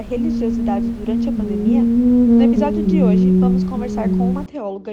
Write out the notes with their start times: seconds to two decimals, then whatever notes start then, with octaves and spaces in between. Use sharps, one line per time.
0.17 A#3
1.07 A#3
1.37 G#3
1.66 A#3
1.96 B3
2.26 A#3
2.56 G#3
2.86 F#3
3.75 G#3
4.05 F#3